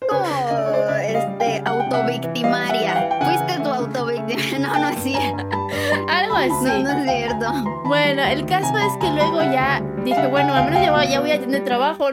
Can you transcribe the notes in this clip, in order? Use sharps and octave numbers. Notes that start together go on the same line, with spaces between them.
C5
C#3 B4 C#5
C#3
C#3 D#5
D5
C#5
C#3 C5 D5
C#3 D5 E5
G3
D#5 F5
G3
F5 G5
C#3
G3 F#5
G5
C3
E5 F#5
E3
E3
G3 D#5 F5
G3
E5 F#5
E3
F#5
F5 G5
E3
G5
C#3 F#5 G#5
E3
A3
C#3
C#3
A3
C#3
C#3
G#5
A#3 G5 A5
G2
G2 G#5 A#5
G2
G3 A5 B5
G2
G3 A#5 C6
G3
D2 A5 B5
D2 A5 B5
D2 G5 A5
C#3 F#5 G#5
D2 F5 G5
D2 G#5 A#5
D2 G#5 A#5
E3 A#5 C6
D#3 A5 B5
G3
D2
D#3
C3 G#5 A#5
G3 A5 B5
D2 G#5 A#5
G3 A5 B5
C#3 E5 F#5
D2
G3
G3
F5
C#3 E5 F#5
C#3 F#5 G#5
G#5
D2 F5 G5
D2 F5 G5
B2
B3
G3
G3
G3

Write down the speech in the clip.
como este autovictimaria. Fuiste tu autovictimaria. No, no es cierto. Algo así. No, no es cierto. Bueno, el caso es que luego ya dije, bueno, al menos ya voy, ya voy a tener trabajo,